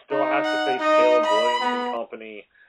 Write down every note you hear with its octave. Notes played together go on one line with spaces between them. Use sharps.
D#4
F#5
D#4 D#5
D#5 B5
B3